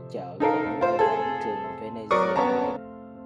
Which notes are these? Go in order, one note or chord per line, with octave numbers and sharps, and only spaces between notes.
D#4 A4 A#4 F5
F4 C5
G#4 A4
F#3 A#4 D5 C#6 D#6
B3 C#4 C#5 A5 A#5